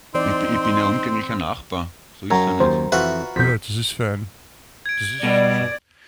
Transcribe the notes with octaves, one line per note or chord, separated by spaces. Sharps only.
E3 C4 D#4 C5 D5 C6
F#2 C#5 A#5
D#2 C5
F2 E3 F4 F#4 B4 E5
F2 C5 G6 B6
G#6 D7
B2 G3 D5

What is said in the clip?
Ich, bin- ich bin ja umgänglicher Nachbar. So ist ja nicht. Ja, das ist fein. Das ist sehr schön.